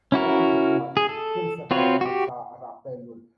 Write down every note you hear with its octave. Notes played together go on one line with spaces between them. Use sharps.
C#4 E4 F#4 A#4
G#4
A4
C4 F4 F#4 B4 C#5
F#4 G4